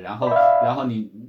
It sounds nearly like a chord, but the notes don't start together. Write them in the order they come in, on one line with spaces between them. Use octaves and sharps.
D5 B5 E5 F5